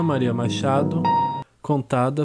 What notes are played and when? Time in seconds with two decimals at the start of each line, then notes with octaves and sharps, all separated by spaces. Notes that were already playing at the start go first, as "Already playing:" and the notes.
Already playing: G#2 A#5
0.14 D#3 F#3 B3 E4
0.44 G#2
0.74 D#3 F#3 B3 E4
1.04 C#3 A#5